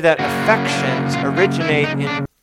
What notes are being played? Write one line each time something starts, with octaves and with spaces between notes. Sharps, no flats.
C#3 F#3 A#3 F#4
F4
D4
E4
F4
F4
E4
D#4
D4